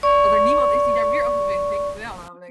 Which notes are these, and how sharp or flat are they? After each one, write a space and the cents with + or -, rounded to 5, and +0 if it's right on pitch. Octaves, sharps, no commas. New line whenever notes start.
D5 -20 C#6 +0